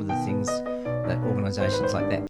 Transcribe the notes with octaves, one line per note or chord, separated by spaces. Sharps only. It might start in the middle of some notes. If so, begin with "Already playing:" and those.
Already playing: D#3
B2 G5
B3
B3 D#5
B3 D#5
B1 D5
B1
B3
B3
G#1 C5
B4
G#1 C5
G2 D5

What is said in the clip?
of the things that organisations like that